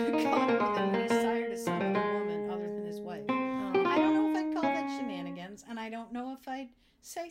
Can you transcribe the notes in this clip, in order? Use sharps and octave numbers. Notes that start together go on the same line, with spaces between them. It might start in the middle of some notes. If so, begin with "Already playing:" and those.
Already playing: A#3
D#4
C#4
C4
A#3
G#3
G3
A#3
A#3
F3
G3
G#3
C4
G4
F4
D#4
C#4